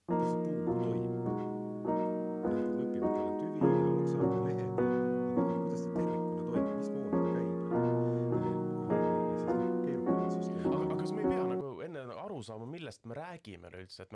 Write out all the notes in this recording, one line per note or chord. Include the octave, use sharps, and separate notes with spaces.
F3 A#3 D#4
B2 F#3 A#3 F4
G#3 D#4 F#4
F#3 A#3 D#4
G#3 B3 F4
G#3 D#4 F#4
C#3 F3 A#3 F4 G#4
A#2 F#3 C#4 F#4
F#3 B3 F#4
F3 A#3 C#4
F3 A#3 D#4
G#3 C#4 G#4
F3 A#3 C#4 G#4
B2 A#3 F4
D#3 F#3 A#3
F3 A#3 D#4 G#4
F#3 B3 F4
F3 G#3 C#4 F#4
D#3 F#3 C#4 F#4
F#3 C#4 F#4